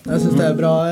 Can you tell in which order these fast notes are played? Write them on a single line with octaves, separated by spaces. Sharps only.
C4 A#3 G#4 E3